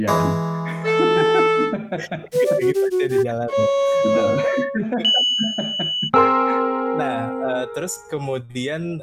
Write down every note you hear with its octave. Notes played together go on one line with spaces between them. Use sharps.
E3 G#3
A4
B4
D5
F#4
G4
F#4
G4
C#5
F#7
C4 G#4 A#4 C6 E6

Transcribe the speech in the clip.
jalan. lagi pasti ada jalan ya. Betul. nah, uh, terus kemudian